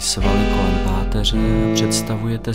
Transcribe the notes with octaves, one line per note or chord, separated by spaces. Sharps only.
F1 G#3 B3 G4
A2 E3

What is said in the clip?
svaly kolem páteře a představujete